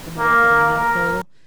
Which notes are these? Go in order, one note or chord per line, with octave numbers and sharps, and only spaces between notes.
A#3
A#4